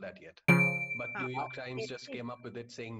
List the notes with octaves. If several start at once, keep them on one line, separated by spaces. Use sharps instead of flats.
C#3 F3 D7